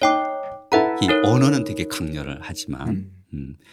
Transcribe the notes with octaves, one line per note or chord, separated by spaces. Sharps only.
D#4 C#5 G5 D6
E4 A4 B4 E5 F#5 A#5
D#4 A#4 C#5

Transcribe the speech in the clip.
이 언어는 되게 강렬을 하지만 음,